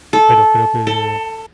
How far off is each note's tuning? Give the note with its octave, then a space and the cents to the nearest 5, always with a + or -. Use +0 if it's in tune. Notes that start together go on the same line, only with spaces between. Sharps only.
A4 -15
A4 +20